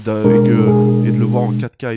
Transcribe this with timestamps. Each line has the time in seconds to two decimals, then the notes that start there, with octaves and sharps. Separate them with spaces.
0.24 B2 G#3 D4 A#4
0.67 G#4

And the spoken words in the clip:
de, que et de le voir en 4K